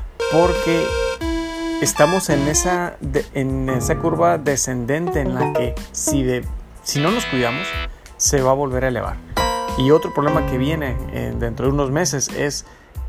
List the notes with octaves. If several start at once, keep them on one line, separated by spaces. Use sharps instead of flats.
A#4 C5
E4
A5 D6 G#6
B1 E4
F4
G#1 A#2 C#3 D6
F#4
F#3
D3 F#4 G5 A5 A#5 D#7
A#4 D#5 E7
D#4
B3 E4
A#3 A#4 C5 B5
D2 C#3 G4 C5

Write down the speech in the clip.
porque estamos en esa, en esa curva descendente en la que si, de, si no nos cuidamos, se va a volver a elevar. Y otro problema que viene eh, dentro de unos meses es,